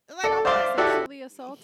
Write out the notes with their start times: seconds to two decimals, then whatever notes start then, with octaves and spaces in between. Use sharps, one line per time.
0.24 A4 D5
0.45 C5 D5 E5 F5 C6 D6
0.77 E4 F#4 G4 A4 D5 E6